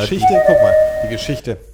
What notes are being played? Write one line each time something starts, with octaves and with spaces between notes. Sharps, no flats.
F#5
D#5
D5
D#5